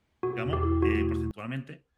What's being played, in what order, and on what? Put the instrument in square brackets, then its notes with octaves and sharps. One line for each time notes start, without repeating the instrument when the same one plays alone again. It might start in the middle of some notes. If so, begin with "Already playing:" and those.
[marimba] B2 [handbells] F#4
[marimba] E2
[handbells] G4
[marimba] E4
[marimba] A3 [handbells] F#4
[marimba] B2